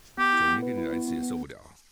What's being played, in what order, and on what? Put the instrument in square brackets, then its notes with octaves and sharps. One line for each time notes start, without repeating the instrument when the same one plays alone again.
[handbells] B3 [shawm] G4
[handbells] E4
B3
B4
E4
B3
B3
B3